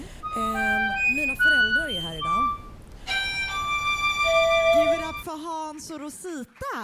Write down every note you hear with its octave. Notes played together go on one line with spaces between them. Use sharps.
D#6
G5
D#7
F#6
G7
D6
G5
D6
E5